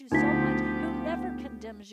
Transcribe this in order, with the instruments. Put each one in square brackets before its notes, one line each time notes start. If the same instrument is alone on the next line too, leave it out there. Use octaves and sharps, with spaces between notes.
[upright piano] D2 [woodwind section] F3 B3 G4 [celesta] D#4 E4 B6